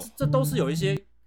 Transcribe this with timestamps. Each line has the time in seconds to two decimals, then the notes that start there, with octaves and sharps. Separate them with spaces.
0.22 D3
0.52 E3
0.81 D3